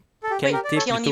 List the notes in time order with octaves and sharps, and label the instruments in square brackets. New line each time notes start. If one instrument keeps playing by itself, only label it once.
[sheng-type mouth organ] A4
G4
G4 A#4
D5
A4 C#5